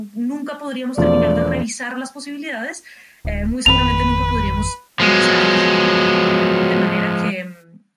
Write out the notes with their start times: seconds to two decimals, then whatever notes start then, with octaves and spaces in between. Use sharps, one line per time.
0.97 E1 F3 A3 D5
3.25 D1
3.66 G#1 F2 D#3 B4 F7
5.00 F3 F#3 G#3 B3